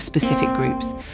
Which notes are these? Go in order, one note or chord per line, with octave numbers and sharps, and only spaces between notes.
A#3 C4